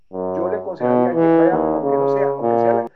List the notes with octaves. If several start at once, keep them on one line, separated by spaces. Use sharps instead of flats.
F#2
B2
E3
D#2
C#3
A#2